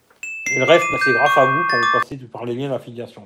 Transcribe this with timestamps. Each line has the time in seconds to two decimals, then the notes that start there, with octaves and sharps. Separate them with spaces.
0.23 E7
0.46 C7
0.68 D6
0.82 D#7
1.01 G6
1.26 C#6
1.70 A6
1.83 D6